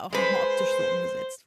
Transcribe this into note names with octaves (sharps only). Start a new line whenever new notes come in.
G#3 B4 C5